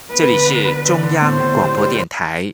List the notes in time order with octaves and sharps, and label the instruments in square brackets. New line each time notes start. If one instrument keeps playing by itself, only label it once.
[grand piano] B3 [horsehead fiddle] B4
[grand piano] D3
D3
F#3
D3
D3
[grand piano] A2 [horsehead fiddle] C5
[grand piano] A2
G3
G3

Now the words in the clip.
这里是中央广播电台。